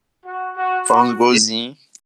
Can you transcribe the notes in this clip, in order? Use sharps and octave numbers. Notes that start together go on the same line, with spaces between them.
F#4
F#4
F#4